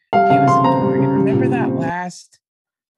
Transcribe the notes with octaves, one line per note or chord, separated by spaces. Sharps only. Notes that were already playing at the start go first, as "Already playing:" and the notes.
G3 F5
C#3 F5
C#3 C6
C4 A#5
G3
C#3
G3
A#2
A#2
C4